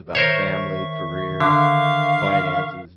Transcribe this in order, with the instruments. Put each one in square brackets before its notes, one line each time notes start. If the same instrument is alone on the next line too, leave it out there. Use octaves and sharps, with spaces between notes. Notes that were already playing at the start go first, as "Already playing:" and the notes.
[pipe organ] D#3 E5 C#6 [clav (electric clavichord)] A#4 C5 C#5
[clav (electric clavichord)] D3 [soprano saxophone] F5